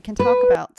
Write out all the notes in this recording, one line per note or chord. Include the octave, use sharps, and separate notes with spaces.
B4